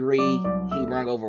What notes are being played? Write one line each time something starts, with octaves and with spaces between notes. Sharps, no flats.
F#3 D5 D6
C2 D5 D6
D2 E5 E6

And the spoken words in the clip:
Reid he brought over